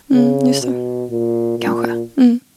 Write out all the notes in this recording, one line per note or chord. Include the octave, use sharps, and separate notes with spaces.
C#3
B2
A#2
A#2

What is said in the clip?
Mm, just det. Kanske. Mm.